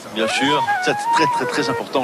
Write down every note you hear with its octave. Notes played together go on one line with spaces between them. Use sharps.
C#5
F#5
G#5
B5
A#5
G#5
F#5
G#5
A#5
B5
A#5
B4
A#4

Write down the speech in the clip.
bien sûr. C'est très, très, très important